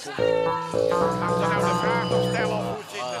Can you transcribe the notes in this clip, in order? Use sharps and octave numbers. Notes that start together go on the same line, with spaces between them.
A1
E3
A1
F3
B1 E3
F3
B1
E3
B1
F3
B1
B1
B1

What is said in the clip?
Ja, maar gaat ze nou de vraag nog stellen of hoe zit Hij, het?